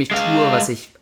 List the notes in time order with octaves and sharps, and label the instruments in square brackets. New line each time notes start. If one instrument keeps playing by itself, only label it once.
[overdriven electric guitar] G#3 F5